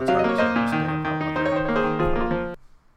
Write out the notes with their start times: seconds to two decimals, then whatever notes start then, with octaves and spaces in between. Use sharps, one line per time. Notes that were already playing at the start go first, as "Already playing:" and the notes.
Already playing: C3
0.08 F#3 F5
0.19 D#5
0.24 A#3 C#5
0.38 A#3 C5 D#5
0.56 A#2
0.72 D#3
0.88 D#3
1.05 D#3
1.21 D#4
1.36 D#4 C5
1.46 C#5
1.52 D#3 C5
1.65 A#3 C#5
1.76 G#4 C5
1.83 D#3
1.99 F3 F4 G#4
2.16 A#3 F4
2.31 F3